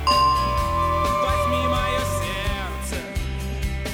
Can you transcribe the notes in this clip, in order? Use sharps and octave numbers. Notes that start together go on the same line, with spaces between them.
D5 C6